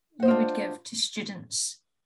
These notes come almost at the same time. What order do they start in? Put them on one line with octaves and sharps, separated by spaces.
F#5 C5 D#5 F4 D4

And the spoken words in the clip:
you would give to students